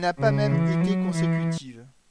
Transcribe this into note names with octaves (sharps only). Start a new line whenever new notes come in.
C#3
E3
F#3
E3